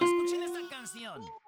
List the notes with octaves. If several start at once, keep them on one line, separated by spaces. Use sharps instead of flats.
F4